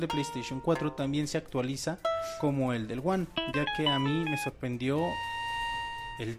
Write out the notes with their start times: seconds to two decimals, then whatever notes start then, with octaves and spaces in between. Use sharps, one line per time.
0.10 A#4
0.75 C3
2.05 E5
3.37 E4
3.54 C5
3.67 G#5
3.86 B5
4.06 A4
4.27 G#5
5.01 A#5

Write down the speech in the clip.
de PlayStation 4 también se actualiza como el del One, ya que a mí me sorprendió el